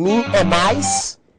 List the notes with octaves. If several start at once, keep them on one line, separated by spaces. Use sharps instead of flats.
C#4
G2
F#2
D5
G2
G5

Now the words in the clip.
mim é mais